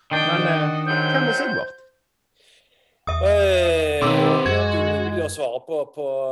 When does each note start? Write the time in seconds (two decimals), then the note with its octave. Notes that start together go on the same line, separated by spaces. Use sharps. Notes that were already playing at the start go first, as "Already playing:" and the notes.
0.11 D#3 D4 F#4 D#5 G5
0.87 G#2 C3 F#3 C5 G6
3.07 E2 E5 D#6
4.02 B2 D#3 G#3 C4 B4 C6 D6 E6
4.46 F#2 G#3 F#4 G#6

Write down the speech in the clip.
Men ja. eh, hvem er Sigvart? Uh, umulig å svare på på